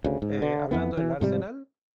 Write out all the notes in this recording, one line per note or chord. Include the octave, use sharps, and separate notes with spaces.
D2 C#3
G#2
D3
F2 E3 B3
E3
G#2 C3 G3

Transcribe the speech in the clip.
eh, hablando del Arsenal,